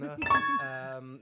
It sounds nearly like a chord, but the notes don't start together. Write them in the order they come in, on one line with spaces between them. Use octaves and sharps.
E7 A6 C#6 G#6